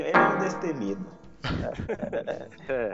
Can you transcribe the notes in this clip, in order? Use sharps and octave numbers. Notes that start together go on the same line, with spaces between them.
D#3 F3 G3 A#3 C#4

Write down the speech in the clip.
Ele é um destemido. É.